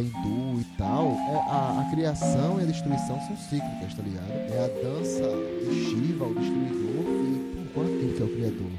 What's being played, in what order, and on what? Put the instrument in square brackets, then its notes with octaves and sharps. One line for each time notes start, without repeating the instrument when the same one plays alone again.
[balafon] F3 G#3 C4 G5 A#5
G3 C4 F5 G#5
E5 G5
F5 G#5
G5 A#5
E3 G#3 C4 F5 G#5
E3 A#3 C#4 C#5 F5
G3 A#3 C#4 F5 G#5
E3 A#3 C#4 E5 G5
G3 A#3 C#4 C5 E5
G#4 C5
G4 A#4
F3 C4 G#4 C5
G#4 C5
E4
F4
E3 A#3 C#4 F4
E4
E4
F4
G3 C4 F4
E4
F4
F4 G#4
G3 C4 G4 A#4
F3 C4 G4 A#4
A#4
F4 G#4
F4 G#4
F4
G3 A#3 C#4 E4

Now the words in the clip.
hindu e tal, é a, a criação e a destruição são cíclicas, tá ligado? É a dança de Shiva, o destruidor, e pô, qual aquele que é o criador